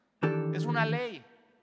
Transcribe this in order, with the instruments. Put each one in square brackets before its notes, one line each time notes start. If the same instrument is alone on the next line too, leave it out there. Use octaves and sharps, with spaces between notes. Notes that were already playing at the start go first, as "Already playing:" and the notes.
[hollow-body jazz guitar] D#3 E3 D4 G4 A4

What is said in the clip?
Es una ley.